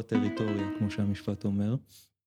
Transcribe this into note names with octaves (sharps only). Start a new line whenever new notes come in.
B3
E4
C5
E4
D#4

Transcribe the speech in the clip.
הטריטוריה כמו שהמשפט אומר.